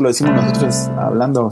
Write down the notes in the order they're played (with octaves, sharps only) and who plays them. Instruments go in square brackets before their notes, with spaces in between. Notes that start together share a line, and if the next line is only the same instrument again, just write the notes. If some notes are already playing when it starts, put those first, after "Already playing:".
[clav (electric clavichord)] C2 A3